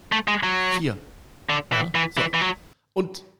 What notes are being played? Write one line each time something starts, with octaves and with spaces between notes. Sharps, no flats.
A3
G#3
F#3
D3
E3
E3
E3
E3
F#3